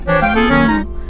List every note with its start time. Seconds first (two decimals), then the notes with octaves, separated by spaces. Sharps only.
0.07 E3 F3 D4 G4 C#5
0.22 F5 G5
0.35 C4 F4 G#4 A4
0.49 D#3 F#3 C#4
0.68 D#4 A#5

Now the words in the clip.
哦，